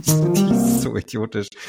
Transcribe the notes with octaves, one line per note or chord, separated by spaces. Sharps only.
D#3
F3
G3
C2 C3 A#3